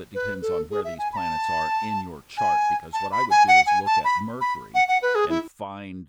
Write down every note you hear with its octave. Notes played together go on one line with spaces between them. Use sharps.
B4
A4
G#4
E5
G#5
B5
A5
G#5
A5
B5
G#5
F#5
G#5
A5
B5
B5
F#5
F#5
B4
G#4
E4